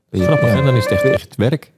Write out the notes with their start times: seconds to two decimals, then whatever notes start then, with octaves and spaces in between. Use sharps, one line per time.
0.21 D5
0.54 C5
0.86 D5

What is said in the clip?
Grappig, ja. hè? Dan is het echt, echt werk.